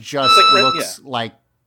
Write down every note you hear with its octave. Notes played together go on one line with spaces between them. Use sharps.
E6